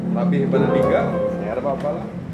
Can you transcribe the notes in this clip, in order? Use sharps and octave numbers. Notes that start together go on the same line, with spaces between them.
E2 C#3 G#3 A4
C5
C#5
C5